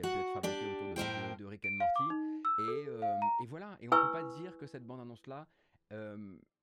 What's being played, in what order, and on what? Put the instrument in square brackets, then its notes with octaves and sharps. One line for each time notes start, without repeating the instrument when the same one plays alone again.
[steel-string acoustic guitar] F#4 F#5
D4 G4 D5
A2 A#4 C5 G5
[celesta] D7
F5
D6
D#4
E6
A4
F5
A#5
[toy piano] E4 B4 G#5 C#6 E6